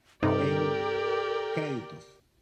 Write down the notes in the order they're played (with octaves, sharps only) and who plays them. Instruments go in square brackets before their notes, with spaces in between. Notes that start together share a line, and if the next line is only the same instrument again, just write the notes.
[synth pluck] G2 C3 D#4 [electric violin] G4 D5 [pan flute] A4 [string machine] A#4 G5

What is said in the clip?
en créditos.